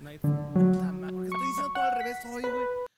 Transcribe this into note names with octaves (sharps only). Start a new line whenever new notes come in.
D3
F#3
C#6
F#5
B6
B4